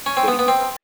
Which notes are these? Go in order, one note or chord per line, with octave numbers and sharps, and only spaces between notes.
C#4
C4
B3
B3
C4